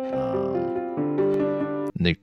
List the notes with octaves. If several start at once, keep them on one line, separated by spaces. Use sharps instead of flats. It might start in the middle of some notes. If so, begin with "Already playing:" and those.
Already playing: C4
C4
G3
F4
F4
D3
G3
D4
D4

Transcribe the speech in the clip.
um, Nick